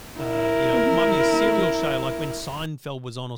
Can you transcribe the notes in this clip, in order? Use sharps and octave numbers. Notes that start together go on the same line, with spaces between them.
E4 A#4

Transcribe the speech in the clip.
uh, you know, it might be a serial show like when Seinfeld was on or